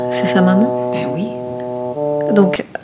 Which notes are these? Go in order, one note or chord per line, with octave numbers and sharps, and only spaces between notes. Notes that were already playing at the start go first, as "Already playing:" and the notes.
Already playing: B2
B2
D3